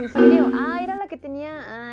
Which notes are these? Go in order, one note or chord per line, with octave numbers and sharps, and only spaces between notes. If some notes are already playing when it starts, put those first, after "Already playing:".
B3 C4 E4 F#4 A#4